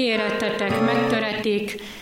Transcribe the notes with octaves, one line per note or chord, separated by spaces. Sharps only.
A#4 C5
C3 A#3 A4 C#5 D5 D#6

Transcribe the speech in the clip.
érettetek, megtöretik,